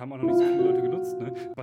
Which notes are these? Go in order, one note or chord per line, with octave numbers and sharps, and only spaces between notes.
E4
F4
F#4